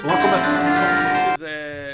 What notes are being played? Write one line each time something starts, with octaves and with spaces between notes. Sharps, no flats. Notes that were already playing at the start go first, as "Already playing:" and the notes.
Already playing: G4 A#4
D3 E4
C4
F3 A3 C4
D4
D3 D4
F4
G3 G4
A#4
D3 A#4
C5